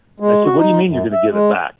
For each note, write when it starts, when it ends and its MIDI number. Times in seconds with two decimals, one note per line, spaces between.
0.20 0.43 56
0.45 0.57 66
0.57 0.79 63
0.86 1.03 42
1.12 1.26 76
1.32 1.51 56